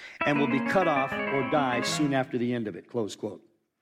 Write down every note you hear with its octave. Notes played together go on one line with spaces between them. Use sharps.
E4 E5
A#3 B4
C#4 C5
C#4 C#5
E4 C#5
C4 D5
G#3 D5
C#5
E4 C5
C#5
C4
C4
G#3 C5
C#5
E3
F5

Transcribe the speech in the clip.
and will be cut off or die soon after the end of it, close quote.